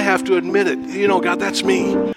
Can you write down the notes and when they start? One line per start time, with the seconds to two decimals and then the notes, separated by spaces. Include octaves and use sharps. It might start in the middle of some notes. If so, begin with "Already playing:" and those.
Already playing: C4 E4
0.49 C4 E4
1.07 A#3 D4
1.65 A3 C4
1.79 G3 A#3
1.94 A#3 D4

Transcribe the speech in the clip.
have to admit it. You know, God, that's me.